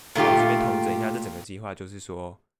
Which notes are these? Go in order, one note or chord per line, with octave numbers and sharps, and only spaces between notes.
A#2 A3 F4 G4